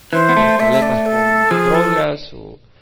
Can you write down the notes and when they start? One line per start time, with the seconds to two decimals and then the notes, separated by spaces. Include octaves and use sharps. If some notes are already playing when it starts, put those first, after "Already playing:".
0.13 E3 C5
0.29 B3
0.37 A3
0.59 A3 E5
0.72 E5
0.82 D5
1.06 A4
1.51 F3 G#4
1.74 A4